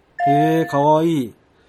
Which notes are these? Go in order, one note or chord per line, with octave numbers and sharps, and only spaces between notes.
F5 A6